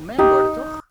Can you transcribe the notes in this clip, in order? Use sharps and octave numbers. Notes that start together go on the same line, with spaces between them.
D#4 G4